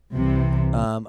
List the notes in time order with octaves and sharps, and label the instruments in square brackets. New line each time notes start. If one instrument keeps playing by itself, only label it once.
[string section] C2 C3 E3